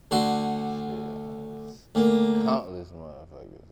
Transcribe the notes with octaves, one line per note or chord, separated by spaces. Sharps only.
D2 D3 F#4 C6
D2 A#3